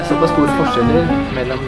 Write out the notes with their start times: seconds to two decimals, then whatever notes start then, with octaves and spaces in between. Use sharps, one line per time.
0.10 D4
0.29 D4
0.48 C#4
0.67 B3
0.81 A#3
0.95 B3
1.09 C#4